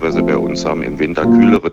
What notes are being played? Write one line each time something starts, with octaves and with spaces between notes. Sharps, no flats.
F3 A3 C4
A#2 F#3 A#3 F4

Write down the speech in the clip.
wir sie bei uns haben, im Winter kühlere